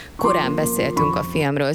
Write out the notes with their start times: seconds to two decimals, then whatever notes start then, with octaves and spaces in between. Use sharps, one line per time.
0.19 C#6
0.24 F3 C6 D6
0.43 A#3
0.61 A#3
0.78 F3
0.96 F2 B5 C#6
1.15 F3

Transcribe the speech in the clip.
korán beszéltünk a filmről.